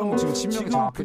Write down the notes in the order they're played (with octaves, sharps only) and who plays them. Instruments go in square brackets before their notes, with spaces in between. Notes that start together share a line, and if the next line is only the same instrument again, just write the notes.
[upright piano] B3 [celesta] G4 A#4 C#5
[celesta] E5 G5 B5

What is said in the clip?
어, 뭐 지금 신명이 분위기,